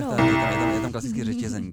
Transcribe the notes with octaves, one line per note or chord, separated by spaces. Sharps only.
C2